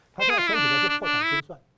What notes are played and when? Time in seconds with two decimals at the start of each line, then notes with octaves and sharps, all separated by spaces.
0.21 C5
0.30 G#4
0.38 F4
0.47 E4
0.56 D4
0.89 D4
1.03 D4
1.24 E4